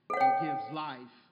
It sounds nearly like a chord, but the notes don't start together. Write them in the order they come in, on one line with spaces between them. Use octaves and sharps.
A4 F#5 C#5 G5